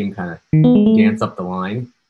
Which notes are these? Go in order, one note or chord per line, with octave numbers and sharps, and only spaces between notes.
D#3
B3
G#3
A3